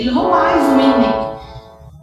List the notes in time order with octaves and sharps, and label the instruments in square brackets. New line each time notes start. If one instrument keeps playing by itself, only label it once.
[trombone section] A2 C#3 A3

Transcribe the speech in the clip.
اللي هو عايزه منك